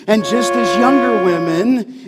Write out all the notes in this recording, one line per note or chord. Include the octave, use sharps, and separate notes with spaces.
F4 C#5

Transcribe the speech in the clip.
and just as younger women,